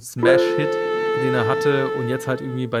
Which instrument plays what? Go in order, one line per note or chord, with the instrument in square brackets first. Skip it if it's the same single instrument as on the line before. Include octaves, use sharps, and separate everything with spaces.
[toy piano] F4 C5 [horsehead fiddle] A4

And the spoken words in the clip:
Smash-Hit, den er hatte und jetzt halt irgendwie bei